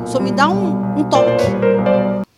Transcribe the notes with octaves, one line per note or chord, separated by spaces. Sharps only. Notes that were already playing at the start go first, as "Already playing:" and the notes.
Already playing: B1 A#2
G3
B1
B1
A#2 C5 D5
C5
B4 C#5
G3
A#4 C5
B1
C5 D5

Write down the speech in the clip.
O Senhor me dá um, um toque.